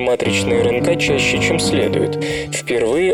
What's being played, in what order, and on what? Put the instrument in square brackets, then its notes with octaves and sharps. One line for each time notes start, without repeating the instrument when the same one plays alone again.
[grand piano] G2 [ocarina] B4
[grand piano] G#1
D3
G#1
[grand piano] G#1 [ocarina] A#4
[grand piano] G2
D3
D3